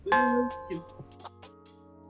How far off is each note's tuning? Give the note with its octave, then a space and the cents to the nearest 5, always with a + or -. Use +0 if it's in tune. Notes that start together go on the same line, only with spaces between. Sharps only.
C5 +0 A5 -45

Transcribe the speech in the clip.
Coisa desse tipo.